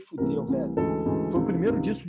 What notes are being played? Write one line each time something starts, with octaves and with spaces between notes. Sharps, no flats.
C2 C3 E3 A3 A#4
C2 C3 E3 A3
D2 C#3 E3 G#3 A4
D2 C#3 E3 G#3
C#2 C3 D#3
C#2 C3 D#3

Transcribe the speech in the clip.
fudeu, velho. Foi o primeiro disco